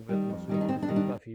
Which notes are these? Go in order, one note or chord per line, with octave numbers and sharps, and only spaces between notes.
D#3 G3
F2
D#3 G3 D#4
D4
D#2 C4
D4
D#3 G3
D4